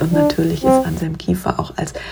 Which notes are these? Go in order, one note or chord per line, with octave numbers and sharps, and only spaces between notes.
D4
C4